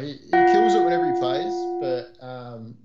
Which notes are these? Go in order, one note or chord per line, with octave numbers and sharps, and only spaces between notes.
F4 F#5